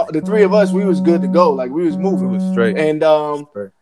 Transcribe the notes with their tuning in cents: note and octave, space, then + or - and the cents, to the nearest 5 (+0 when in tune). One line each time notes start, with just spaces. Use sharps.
F#3 +10
F#3 +20